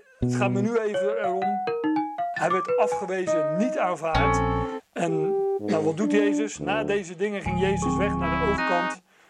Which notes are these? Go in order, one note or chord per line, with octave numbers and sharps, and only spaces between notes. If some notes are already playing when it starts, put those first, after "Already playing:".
B2
C#5
F5
F#5
A#4
D#4
G#5
F5
A6
D6
B4
G#5
D#4
A#1 C4 C#4 A4
G4
G#2
D4
D2
D1 F3 G#3 G#5
C4 G#4 C#6
E4
D#4 F#6 A#6 D#7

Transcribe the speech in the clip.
het gaat me nu even erom. Hij werd afgewezen, niet aanvaard. En nou, wat doet Jezus? Na deze dingen ging Jezus weg naar de overkant